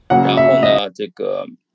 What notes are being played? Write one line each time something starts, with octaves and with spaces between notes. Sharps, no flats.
C#3 F#3 A#3 F#5
E5
D#5